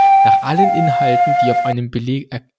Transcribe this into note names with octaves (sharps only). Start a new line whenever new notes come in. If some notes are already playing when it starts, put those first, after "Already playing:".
Already playing: G5
G5
F5